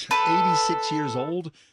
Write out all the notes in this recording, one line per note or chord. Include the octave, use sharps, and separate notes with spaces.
A4 B4